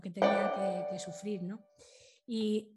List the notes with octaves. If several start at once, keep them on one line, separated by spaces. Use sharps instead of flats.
D5 F#5 G5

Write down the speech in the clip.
que tenía que, que, sufrir, ¿no? Y